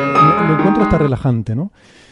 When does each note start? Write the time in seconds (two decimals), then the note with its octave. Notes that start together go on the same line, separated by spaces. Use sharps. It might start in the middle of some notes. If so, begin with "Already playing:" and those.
Already playing: C#3
0.15 E1 D#6
0.37 G#3
0.59 D#3
0.79 G#3